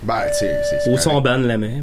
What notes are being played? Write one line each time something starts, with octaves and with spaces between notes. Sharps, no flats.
D5